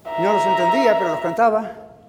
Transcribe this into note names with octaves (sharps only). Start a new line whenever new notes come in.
E5 A#5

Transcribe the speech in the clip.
No los entendía, pero los cantaba.